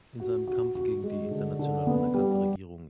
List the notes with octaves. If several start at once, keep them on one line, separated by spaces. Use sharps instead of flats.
F#4
F#4
F#4
G#3
D3
D3
B3
G3